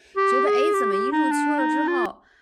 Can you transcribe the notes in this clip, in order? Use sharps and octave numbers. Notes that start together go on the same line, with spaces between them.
G4
G#4
G4
G4
D#4
D4
D#4
F4